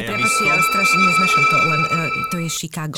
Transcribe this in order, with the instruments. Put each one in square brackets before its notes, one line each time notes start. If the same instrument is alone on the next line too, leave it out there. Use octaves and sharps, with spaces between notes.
[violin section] E6 D7